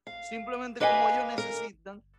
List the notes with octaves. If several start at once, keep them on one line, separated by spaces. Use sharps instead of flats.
F5
G4 B4 D#5 F5 F#5 G#5
A#4